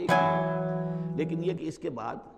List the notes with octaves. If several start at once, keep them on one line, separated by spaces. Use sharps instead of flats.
E3 F#3 G#5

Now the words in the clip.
ایک ہی ہے۔ لیکن یہ کہ اس کے بعد،